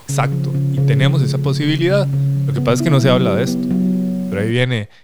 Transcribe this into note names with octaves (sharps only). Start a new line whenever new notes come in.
C#3
F3
C#3
C#3
F3
A3
C#3
C#3
C#3
C#3
F3
B3
E4
F#3
G4
B3
F#3